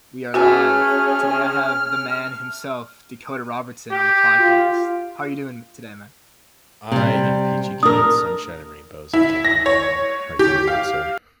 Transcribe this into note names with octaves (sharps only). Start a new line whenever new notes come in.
E3 A3 C#4 F#4 G#4 G#5 F6
G4
F4
C3 G3
D4 A#4 D#6
E4
A#6
C#5
G4
F5